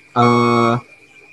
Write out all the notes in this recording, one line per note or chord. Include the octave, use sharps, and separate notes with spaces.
C#6